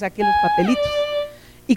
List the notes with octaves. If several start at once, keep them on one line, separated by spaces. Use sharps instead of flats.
G#5
D5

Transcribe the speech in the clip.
saqué los papelitos. Y